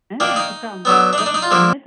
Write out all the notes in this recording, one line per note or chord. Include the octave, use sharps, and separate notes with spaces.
D#3 A#3 D4
D#4
D3 F#3 B3
D4
D#4
D4
D#4
F4
D3 F3 A#3